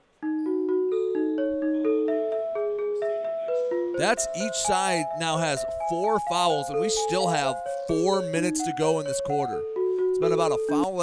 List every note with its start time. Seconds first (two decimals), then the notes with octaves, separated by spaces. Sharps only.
0.23 D#4
0.46 F#4
0.69 F#4
0.92 A4
1.15 D#4
1.38 C#5
1.62 D#4
1.85 A4
2.08 E5
2.32 E5
2.55 G#4
2.79 G#4
3.02 E5
3.24 E5
3.48 B4
3.71 F4
3.94 C5
4.17 E5
4.40 C5
4.65 G#5
4.87 E5
5.11 E5
5.34 C5
5.57 E5
5.80 G#5
6.04 G#5
6.27 F5
6.50 C5
6.74 A4
6.97 G#5
7.20 F5
7.43 C5
7.66 C#5
7.89 G#4
8.13 C#5
8.36 D#4
8.60 F#5
8.83 C#5
9.06 C#5
9.30 F#5
9.53 A4
9.76 F#4
9.98 F#4
10.22 A4
10.45 A4
10.69 D4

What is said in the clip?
That's each side now has four fouls, and we still have four minutes to go in this quarter. It's been about a foul